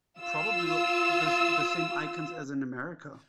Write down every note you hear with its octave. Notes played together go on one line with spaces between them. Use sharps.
F4 E6